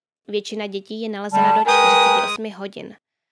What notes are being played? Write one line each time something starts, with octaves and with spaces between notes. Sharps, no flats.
D3 G3 A5
G#3 A#4 B4 G5 G#5 D#6